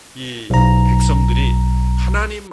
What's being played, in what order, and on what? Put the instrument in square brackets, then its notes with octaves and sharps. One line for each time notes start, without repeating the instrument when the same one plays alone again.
[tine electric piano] B1 A#5